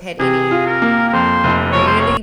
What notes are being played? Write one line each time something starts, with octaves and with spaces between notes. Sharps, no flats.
C3 G#4
F4
A#4
A#3
A#4
F2 C5
F1
F1 C#5
C5
C#5